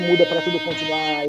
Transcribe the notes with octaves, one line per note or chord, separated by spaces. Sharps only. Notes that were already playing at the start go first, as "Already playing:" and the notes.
Already playing: D#4
D#4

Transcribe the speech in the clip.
muda para tudo continuar